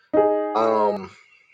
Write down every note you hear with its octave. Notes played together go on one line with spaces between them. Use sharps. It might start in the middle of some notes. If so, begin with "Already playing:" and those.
D#4 G#4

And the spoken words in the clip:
Um,